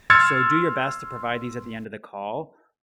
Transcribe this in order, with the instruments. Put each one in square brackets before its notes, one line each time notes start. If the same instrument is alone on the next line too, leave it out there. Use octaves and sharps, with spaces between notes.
[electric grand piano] C6 E6 F6 G#6 A6 C#7